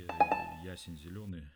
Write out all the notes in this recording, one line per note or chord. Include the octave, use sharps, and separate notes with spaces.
A5
G#5
A5